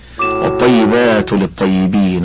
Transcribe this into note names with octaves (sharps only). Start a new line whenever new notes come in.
A2 F#4 D6 E7